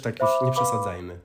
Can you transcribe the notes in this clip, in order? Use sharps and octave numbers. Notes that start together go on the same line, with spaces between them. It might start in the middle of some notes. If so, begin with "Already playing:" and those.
C5 E5 B5 D6
B4 F5 B5 D6